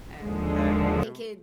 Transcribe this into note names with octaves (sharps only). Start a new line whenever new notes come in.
D#2 D3 F3 G#3